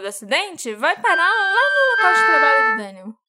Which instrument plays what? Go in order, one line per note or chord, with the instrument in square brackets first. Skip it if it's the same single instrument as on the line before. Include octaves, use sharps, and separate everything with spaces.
[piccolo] G6
[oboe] A4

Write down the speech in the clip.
do acidente, vai parar lá no local de trabalho do Daniel.